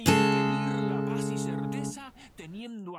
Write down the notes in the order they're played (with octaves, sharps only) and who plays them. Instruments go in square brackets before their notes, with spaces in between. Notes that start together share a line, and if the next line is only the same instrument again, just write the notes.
[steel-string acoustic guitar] C#3 G#3 A4